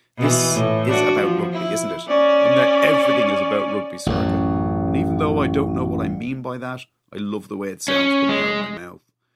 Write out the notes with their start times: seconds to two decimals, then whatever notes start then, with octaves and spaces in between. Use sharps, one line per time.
0.17 B2 E3
0.53 A2
0.87 D4 F#4
1.20 F3
1.52 E4
2.08 C#4 D5
4.06 A1 F#2
7.88 C#4
8.29 G#3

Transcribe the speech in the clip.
This is about rugby, isn't it? I'm there. Everything is about rugby, Sorcha. And even though I don't know what I mean by that, I love the way it sounds coming out of my mouth.